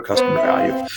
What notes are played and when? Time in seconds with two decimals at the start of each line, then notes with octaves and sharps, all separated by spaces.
0.14 B3 C5
0.36 E5
0.44 C4
0.58 F5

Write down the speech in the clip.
customer value.